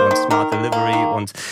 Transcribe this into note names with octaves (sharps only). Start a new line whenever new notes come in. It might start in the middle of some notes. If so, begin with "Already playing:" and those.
Already playing: A#3 C5
D#3
D#3 A#4
D#3
A#3
D#3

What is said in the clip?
und Smart Delivery und